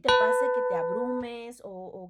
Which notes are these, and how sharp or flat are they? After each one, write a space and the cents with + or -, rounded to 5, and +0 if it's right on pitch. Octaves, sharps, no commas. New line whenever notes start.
B4 +20 A5 +20